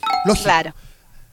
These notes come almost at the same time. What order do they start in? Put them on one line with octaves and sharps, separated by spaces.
A5 E6 G5 F#5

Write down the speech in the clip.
Lógico. Claro.